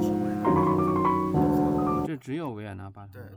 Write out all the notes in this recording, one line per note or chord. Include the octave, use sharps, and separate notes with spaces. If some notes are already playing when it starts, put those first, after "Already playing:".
Already playing: A#1 G#2 F3
G1 F#2 D#3 A#5 C6
B5 C#6
C6
B5 C#6
D6
C#6
C6
B5 C#6
E1 D2 D3
D#6
D6